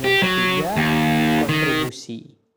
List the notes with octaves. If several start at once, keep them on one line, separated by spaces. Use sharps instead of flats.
G4
F#3
D#2
D#3